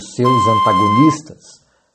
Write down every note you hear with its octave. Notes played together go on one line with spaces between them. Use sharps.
C6